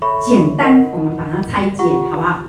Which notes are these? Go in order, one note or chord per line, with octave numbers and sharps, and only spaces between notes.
A4 C#5 E5 B5 C#6
A#4 D#5 F#5
F4 G4 F#5 C#6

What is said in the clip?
简单，我们把它拆解，好不好？